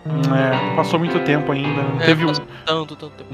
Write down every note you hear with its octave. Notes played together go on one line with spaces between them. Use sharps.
D3 D#3
G#4 C#5
B1 D3 G3 C#4 B4 A#5
B3 C4 F4 G4
B2 D#3 G4 G#4
D3 B4